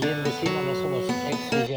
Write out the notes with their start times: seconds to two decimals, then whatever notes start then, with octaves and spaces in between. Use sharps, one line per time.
0.02 D3
0.25 B3
0.46 F#3
1.09 B3
1.32 B3
1.52 A#3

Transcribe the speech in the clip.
bien decimos, no somos ex